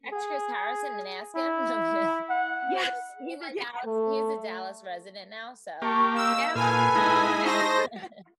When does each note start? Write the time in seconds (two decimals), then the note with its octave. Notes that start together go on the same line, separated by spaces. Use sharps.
0.13 G#4
1.36 E4
2.30 F#5
3.85 A3
5.82 A#3 G4 A5 C#6
6.16 D#4 F5 E6
6.55 A#2 A4 B4 F5 G#5
6.95 G#3 D#4 E4
7.44 C5 D#5 A5 C#6 A#6